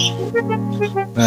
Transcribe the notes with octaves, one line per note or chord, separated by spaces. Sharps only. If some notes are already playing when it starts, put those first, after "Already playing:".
Already playing: A#2 F3 A#3 C#4
A#2 G3 A#3 C#4 A#4
A4
G#4
G4